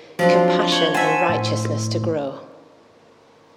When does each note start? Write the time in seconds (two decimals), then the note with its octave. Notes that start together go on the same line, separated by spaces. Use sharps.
0.19 F3 F#3 C4 D4
0.72 C#5 C#6 F#6 G6
0.94 C5 E5 F#5 G#5 A5
1.29 A2